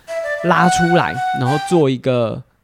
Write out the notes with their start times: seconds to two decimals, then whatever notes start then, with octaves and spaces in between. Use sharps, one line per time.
0.08 E5
0.23 D5
0.38 E5
0.54 F#5
1.15 F#5
1.45 G5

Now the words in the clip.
拉出来，然后做一个